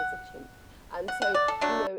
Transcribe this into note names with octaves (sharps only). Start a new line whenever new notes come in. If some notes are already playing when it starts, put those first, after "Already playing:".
Already playing: F#5
F#5
F#5
D5
A4
F#3 A3 D4